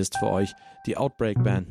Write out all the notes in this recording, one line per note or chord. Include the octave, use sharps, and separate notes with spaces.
G5
B2 F#3